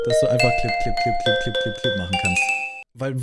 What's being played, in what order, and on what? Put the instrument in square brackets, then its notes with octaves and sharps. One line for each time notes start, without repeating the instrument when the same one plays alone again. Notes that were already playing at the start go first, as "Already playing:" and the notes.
Already playing: [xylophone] A#4
D#5
F5 E7
F5
F5
C5
C5
C5
G5 F7
E7
D#7
G5
E7